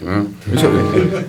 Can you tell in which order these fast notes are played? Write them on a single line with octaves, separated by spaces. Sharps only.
D#3 G#3 D4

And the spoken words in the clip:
eh? Cioè,